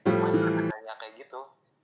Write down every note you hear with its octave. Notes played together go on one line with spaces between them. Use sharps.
A2 F3 G3 A3
E3